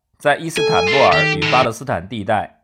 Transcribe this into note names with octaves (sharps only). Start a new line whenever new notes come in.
A4 G#5
D4 F4
D#3 G4
A2 G#3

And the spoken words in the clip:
在伊斯坦布尔与巴勒斯坦地带。